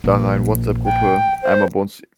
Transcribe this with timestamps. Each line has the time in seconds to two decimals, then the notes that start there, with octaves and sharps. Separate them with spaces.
0.04 A#1
0.85 G5
1.43 C5